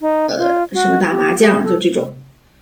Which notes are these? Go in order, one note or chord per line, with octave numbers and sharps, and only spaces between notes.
D#4
F4
F#4
G4
G4
G#4
A4